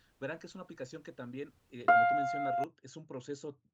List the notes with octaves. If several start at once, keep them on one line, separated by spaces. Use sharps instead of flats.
F5